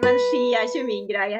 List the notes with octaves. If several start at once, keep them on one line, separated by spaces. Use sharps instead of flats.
B4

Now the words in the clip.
men ski er ikke min greie